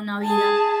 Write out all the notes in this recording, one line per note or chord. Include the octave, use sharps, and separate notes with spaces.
G#4 A5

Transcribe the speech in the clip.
una vida